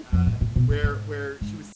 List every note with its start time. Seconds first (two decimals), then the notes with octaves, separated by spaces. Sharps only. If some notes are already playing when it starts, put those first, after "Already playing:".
0.12 F2
0.27 A2
0.41 A2
0.56 B2
0.69 A2
0.83 G#2
1.41 G#2